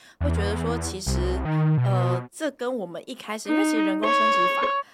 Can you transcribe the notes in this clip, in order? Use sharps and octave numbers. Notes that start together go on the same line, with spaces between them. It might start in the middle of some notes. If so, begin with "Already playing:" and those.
E2
C2
D#3
B2
D#4
C#5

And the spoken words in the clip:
会觉得说，其实呃，这跟我们一开始，因为其实人工生殖法